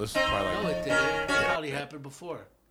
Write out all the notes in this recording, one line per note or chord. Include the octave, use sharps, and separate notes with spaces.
C4 D#4
F3
D#3 C#4 A#4
C#4 F#4 C#5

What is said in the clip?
This is probably like no, it didn't. It probably happened before.